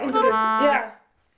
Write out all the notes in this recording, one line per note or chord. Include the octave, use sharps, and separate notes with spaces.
A4
C5
A3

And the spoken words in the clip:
indruk. Ja.